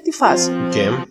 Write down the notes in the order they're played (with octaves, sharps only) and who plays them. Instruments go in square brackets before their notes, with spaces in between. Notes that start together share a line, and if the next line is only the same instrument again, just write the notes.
[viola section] F3 C4 F4